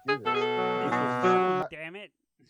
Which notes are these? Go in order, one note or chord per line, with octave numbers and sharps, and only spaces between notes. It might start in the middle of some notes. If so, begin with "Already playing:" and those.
G#4
B2 A4
G#4
A4
F#3
B2
F#3